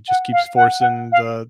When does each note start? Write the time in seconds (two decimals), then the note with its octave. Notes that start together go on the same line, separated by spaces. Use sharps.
0.08 F#5
0.32 F5
0.56 F#5
0.80 F#5
1.12 F5